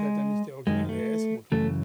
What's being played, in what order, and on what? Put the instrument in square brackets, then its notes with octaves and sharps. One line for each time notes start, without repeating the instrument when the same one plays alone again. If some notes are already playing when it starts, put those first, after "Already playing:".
Already playing: [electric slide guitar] G#3
F#2 D#3 G#3
A3
F#2 C#3 E3 A3